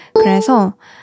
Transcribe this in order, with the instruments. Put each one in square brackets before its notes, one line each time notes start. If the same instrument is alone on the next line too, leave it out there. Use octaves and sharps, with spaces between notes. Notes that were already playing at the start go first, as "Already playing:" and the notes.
[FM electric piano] A4